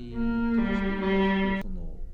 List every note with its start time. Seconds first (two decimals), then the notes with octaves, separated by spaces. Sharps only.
0.13 A#3
0.57 G3
1.00 G3